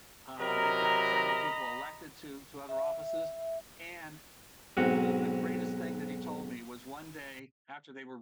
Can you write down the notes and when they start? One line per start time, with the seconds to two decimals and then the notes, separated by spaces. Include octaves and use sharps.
0.40 C3 F#3 A#4 D#5 A#5 B5
2.69 E5
4.77 B1 G#2 C4 F#4 F#5